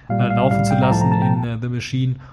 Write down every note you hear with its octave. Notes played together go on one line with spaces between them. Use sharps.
A#2 G3 F5
F5
A2 G3 F5
G5
A#5
A2 F3 A3 A5
A#5
A5
G5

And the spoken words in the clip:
äh, laufen zu lassen in äh, The Machine,